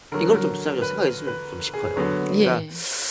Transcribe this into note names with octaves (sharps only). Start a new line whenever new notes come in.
D3 F#3 A#4
A#4
B4
B4
G#4
D3 F#3 B3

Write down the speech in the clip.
이걸 좀두 사람이 좀 생각했으면 좀 싶어요. 예. 그러니까